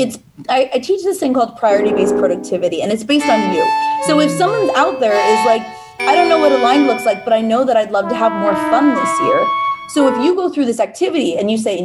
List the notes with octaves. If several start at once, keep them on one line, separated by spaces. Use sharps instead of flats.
G3 B3 C#4 D#4 G4 G#4
D4 A4
A5
C#5
C5
F#4 A4
B3 G4 F#5 D7
E4
D#4
C#6
A4 B4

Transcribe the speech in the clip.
it's, I, I, teach this thing called priority based productivity, and it's based on you. So mm. if someone's out there is like, I don't know what aligned looks like, but I know that I'd love to have more fun this year so if you go through this activity and you say in